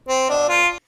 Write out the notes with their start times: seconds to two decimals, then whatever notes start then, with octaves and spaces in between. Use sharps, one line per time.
0.08 C4
0.30 D4
0.49 F4